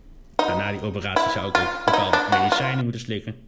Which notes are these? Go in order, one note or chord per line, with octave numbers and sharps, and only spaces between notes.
D#4
E4
F4
E4
D#4
D4
F#4
F4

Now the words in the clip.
Nou, na die operatie zou ik ook bepaalde medicijnen moeten slikken.